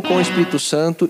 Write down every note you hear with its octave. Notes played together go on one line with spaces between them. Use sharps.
D#4
C4
B3
F#3